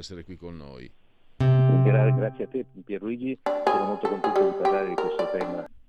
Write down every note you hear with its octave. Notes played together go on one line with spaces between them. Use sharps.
C3
D4
G#4
A4
G#4
G3
G4
A#4
D5
D4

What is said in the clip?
essere qui con noi. Gra- grazie a te Pierluigi, sono molto contento di parlare di questo tema